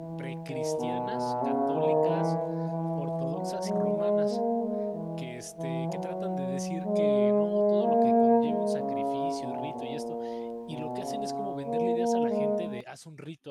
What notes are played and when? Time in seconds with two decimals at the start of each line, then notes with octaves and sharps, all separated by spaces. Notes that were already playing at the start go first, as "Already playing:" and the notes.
Already playing: E3
0.46 D#3
0.78 B2
1.10 B2
1.42 C#3
1.74 D#3
2.06 E3
2.39 E3
2.70 E3
3.03 E3
3.34 F#3
3.66 G#3
3.97 G#3
4.30 A#3
4.61 G#3
4.94 E3
5.58 E3
5.90 F#3
6.85 G#3
7.50 G#3
7.81 A#3
8.45 G#3
8.78 C#3
9.42 B2
9.73 A#2
10.69 B2
11.01 C#3
11.65 A#3
11.97 A#3
12.29 G#3